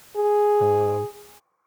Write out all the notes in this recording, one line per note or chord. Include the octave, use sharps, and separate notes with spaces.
G#4